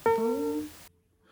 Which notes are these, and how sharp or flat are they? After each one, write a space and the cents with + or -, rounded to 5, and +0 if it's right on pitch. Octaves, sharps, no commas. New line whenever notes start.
A#4 -40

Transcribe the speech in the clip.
atau